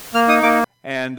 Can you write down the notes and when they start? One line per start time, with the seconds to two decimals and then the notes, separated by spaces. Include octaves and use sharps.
0.14 A#3 F6
0.28 D#4 D#6
0.43 A#3 D6